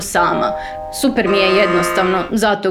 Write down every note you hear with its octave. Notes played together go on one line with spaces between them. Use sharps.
C4 D#4 G#4
F3 D#5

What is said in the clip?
sama. Super mi je jednostavno, zato